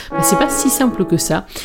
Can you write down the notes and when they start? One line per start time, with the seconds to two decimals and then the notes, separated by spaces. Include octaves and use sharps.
0.12 E3 C#4
0.49 A3 D4 G#4
0.88 E3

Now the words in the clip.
ben, c'est pas si simple que ça.